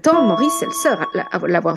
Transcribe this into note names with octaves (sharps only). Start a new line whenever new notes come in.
E4 C#6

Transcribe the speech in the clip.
temps, Maurice, c'est le seul à l'a- à l'avoir